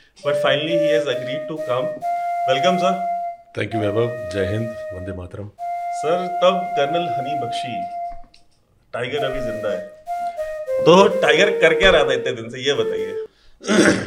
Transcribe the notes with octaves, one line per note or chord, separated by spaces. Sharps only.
D5
D5
D#5
D#5
F5
F5
D#5
F5
F5
D#5
F5
D#5
C5
A#4
C5
A#4
A4
A4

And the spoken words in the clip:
But finally he has agreed to come welcome sir thank you Vaibhav. जय हिंद। वंदे मातरम। सर तब कर्नल हनी बख्शी टाइगर अभी ज़िंदा है। तो टाइगर कर क्या रहा था इतने दिन से ये बताइए।